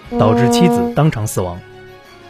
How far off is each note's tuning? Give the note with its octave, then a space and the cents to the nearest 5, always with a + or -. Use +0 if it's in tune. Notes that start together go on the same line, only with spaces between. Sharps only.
A#3 +35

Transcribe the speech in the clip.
导致妻子当场死亡。